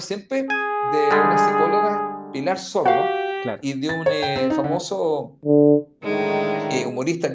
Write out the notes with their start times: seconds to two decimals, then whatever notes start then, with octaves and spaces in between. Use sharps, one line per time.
0.50 G#4 G#5
1.11 D3 G3 G#3
2.86 F#4 G4 F5 F#5
3.89 A6
4.06 C#5
4.22 G5
4.36 C4
4.50 D#4
4.64 D3
5.45 D3
6.03 A2 D3 D#3 G#3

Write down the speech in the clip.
siempre de una psicóloga, Pilar Sordo, y de un eh, famoso eh, humorista